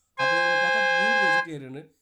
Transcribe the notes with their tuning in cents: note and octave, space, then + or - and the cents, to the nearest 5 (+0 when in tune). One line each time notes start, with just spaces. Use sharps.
C5 +0 G#5 -25